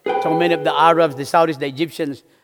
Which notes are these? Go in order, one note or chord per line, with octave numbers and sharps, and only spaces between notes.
G#4 B4 G5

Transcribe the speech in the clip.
So many of the Arabs, the Saudis, the Egyptians,